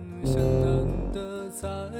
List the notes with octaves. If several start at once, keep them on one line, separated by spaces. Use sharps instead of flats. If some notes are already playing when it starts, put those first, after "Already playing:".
F#1 C3